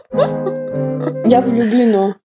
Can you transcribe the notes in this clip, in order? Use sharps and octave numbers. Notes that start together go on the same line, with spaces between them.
D#3 G#3 B3 C5
D3 G3 C4
B4
C5
B2 G3 C4 B4
A#4